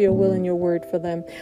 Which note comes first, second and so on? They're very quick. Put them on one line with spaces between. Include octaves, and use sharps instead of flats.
A3 A#2 D4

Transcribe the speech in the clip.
your will and your word for them.